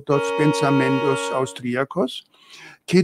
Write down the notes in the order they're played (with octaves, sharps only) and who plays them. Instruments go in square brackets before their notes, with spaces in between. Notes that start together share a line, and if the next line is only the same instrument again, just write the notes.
[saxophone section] C#4 A#4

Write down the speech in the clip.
dos pensamentos austríacos, que